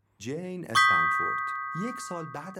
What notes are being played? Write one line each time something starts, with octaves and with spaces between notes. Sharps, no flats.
C#6 D#6 G6 B6